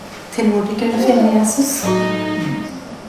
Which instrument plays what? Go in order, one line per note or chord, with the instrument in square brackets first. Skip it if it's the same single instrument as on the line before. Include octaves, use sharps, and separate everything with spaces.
[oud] C4 C#4 G#4
[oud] A2 E4 G#4 [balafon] F#3 F#4 [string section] D#4